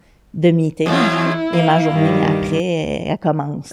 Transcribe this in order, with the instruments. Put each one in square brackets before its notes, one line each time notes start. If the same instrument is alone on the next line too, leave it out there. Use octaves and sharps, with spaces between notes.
[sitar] E2 F3 F#3 [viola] E4
[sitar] A#3
[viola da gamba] G2 D#3 G3